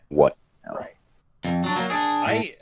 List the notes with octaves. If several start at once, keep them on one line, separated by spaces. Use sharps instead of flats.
F2
F#3 D4
F#3 A#3
D4 G#4
A2